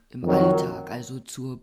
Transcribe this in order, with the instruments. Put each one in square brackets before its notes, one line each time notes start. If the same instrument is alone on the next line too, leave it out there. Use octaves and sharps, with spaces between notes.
[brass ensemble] F2 D#3 F#3